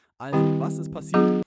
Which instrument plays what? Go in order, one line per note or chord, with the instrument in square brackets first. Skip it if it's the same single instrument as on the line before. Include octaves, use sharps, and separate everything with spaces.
[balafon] D#3 G3 C4 E4 G4
F#3 B3 D4 F4 G#4